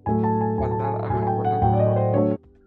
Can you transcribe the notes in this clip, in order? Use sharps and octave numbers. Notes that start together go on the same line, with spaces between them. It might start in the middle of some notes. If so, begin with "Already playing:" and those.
A2 F#3 A3 G#5
A5
G#5
A2 F#3 A3 G#5
A5
G#5
A2 F#3 A3 G#5
G#5
G5
F#5
A2 F#3 A3 G5
D5
D#5
C5
D3 F#3 A3 C#5